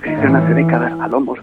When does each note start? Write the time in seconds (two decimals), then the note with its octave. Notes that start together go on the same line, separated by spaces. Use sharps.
0.07 D#3
0.18 A2
0.28 E3